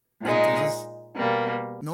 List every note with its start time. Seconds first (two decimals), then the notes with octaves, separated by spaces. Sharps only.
0.22 A#2 G#3 D#4
1.16 B2 G3 A#3